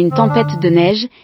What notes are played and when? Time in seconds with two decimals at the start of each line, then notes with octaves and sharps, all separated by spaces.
0.11 D3 C4
0.29 D4